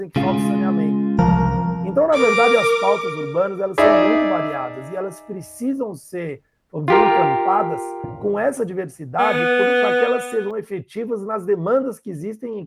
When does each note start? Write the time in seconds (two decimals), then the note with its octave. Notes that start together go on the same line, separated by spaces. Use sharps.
0.16 C#3 G#3 F4
1.19 C2 F3 A#4
2.13 A#4 D6
3.78 D#4 G#4 D5 E5
6.88 F4 G4 A#4
9.19 B3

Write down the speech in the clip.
em que falta saneamento. Então, na verdade, as pautas urbanas elas são muito variadas e elas precisam ser, vamos dizer, encampadas com essa diversidade para que elas sejam efetivas nas demandas que existem em